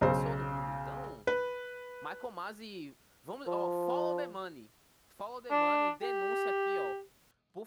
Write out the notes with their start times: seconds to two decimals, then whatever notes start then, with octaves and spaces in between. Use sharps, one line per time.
0.01 B1 C#3 C5
1.27 B4
3.47 F3
5.51 D4
6.02 G4